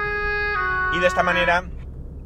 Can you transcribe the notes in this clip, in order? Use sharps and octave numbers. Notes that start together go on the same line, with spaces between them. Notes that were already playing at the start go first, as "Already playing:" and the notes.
Already playing: G#4
F#4
E4